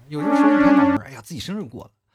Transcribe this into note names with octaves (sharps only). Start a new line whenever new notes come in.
C#4 D4